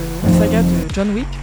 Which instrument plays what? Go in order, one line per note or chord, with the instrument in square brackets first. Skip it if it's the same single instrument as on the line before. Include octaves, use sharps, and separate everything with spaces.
[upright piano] F2 D#3 C4 [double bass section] F3